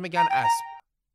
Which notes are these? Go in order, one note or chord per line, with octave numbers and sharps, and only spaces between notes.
A#5
G5
A#5